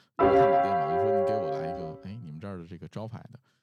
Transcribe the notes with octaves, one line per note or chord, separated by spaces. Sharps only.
C#4 G4 F5 B5 E6